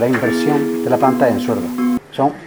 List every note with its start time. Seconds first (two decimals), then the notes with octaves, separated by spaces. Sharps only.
0.22 B3 E4 G#4
1.00 B3 F#4
1.78 B3 F#4 C#6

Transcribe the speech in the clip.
la inversión de la planta es en sueldo. Son